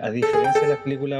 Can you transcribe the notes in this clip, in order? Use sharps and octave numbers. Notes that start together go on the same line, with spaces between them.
A4
G#4
G5
A4